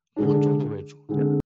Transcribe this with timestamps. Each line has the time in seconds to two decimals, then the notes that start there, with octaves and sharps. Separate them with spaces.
0.16 D3 G#3 D4
1.09 D3 G#3 C4